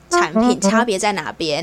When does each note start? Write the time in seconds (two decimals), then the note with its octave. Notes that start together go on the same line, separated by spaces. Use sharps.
0.12 F4
0.35 A3
0.42 B3
0.64 G3
0.71 A3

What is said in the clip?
产品差别在哪边？